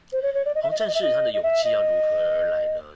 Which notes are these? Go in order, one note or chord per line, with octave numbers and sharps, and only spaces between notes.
C5
C#5
C#5
D5
D#5
E5
D#5
E5
D#5
E5
D#5
D#5
E5
D#5